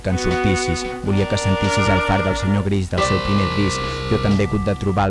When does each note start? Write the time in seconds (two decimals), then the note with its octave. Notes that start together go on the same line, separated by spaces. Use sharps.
0.10 B3 F#4
1.10 D4 A#4
2.98 C2 G4 A#4 C5 D5 D6 B6